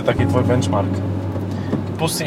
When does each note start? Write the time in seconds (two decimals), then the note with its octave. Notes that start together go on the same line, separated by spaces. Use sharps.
0.18 G2 C#4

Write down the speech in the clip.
je taký tvoj benchmark. Pussy